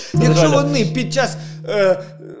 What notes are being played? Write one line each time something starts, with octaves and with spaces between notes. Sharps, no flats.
D#3 F4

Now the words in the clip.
якщо реально. вони під час, е,